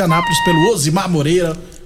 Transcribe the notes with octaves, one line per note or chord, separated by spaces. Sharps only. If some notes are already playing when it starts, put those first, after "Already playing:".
C6
A#5